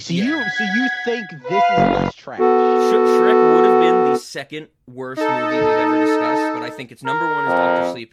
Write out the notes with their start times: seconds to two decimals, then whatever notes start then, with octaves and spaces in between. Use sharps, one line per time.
0.22 F#5 G#6 B6
1.46 B4 F5
1.77 F#1
2.39 B3 F#4 A4
5.17 D#4 A4
7.06 A#4
7.47 F2